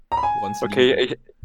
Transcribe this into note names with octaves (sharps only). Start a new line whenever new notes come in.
A#5
B5
G#5